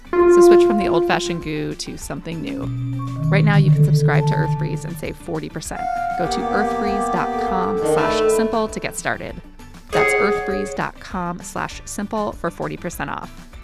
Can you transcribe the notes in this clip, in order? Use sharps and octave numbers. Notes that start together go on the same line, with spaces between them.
F4
C#4
B2
C#6
D#3
D3
A4
A5
F5 F#5
A#3 B3 G4
A4
D#3 D4
A3 B4
G#4 C#5 E5 F#5